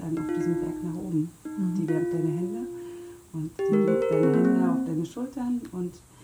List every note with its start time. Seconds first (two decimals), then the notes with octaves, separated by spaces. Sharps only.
0.17 D#4
0.29 F4
0.41 D#4
1.45 D#4
1.88 F4
3.59 G4
3.73 A#4
3.88 C5
4.02 A#4
4.12 G#4
4.23 C4
4.34 A#3
4.45 C4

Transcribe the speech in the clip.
einen auf diesem Berg nach oben. Die wärmt deine Hände und die legt deine Hände auf deine Schultern und